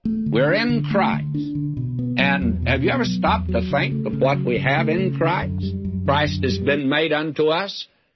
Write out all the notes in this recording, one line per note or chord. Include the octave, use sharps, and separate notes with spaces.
A3
D3
D4
D3
A3
D3
D4
D3
B2
B3
F#3
E2
B2
B3
F#3
E2
F#3
C#3
A3
C#3
F#3
C#3
A3
C#3
D3
F#2
G3
F#2
D3
F#2
G3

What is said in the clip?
We're in Christ. And have you ever stopped to think of what we have in Christ? Christ has been made unto us